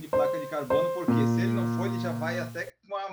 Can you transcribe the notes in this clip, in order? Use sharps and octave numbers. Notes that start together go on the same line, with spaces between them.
C5
C5
A#2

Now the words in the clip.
de placa de carbono, porque se ele não for, ele já vai até com a